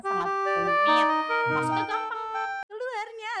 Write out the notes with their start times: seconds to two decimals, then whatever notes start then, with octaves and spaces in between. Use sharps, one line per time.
0.04 G4
0.25 G4
0.46 D5
0.67 D5
0.88 D#4
1.09 D#5
1.30 A#4
1.50 D#4
1.71 G5
1.92 A4
2.13 A4
2.34 G5